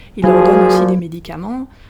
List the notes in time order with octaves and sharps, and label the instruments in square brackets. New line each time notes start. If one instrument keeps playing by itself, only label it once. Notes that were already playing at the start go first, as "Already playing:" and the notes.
[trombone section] A#2 F3 [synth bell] F#3 [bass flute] F#4 [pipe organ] G#4